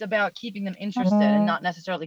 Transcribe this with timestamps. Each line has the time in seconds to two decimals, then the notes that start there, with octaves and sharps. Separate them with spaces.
0.96 B3
1.03 F#3
1.10 G#3